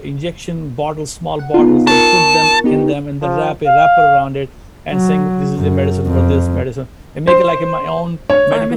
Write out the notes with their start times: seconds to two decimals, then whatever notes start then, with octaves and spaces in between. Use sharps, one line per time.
1.39 F#5
1.54 B3 D#4 F4
1.87 A#4 A5 C#6
2.64 B3 D#4 G4
3.22 F3
3.67 F5
4.92 F#3
5.57 F#2
6.08 F2
7.27 C5
8.30 C#5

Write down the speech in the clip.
injection bottles small bottles and put them in them and then wrap a wrapper around it and saying this is a medicine for this medicine. And make it like in my own medical